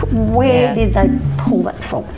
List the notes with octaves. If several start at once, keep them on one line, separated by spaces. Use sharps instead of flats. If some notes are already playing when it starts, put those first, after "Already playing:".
Already playing: F#1
A1
G2
D3
A1
D2 B3 C#4
C#3
A#3 C4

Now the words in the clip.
Where Yeah. did they pull that from?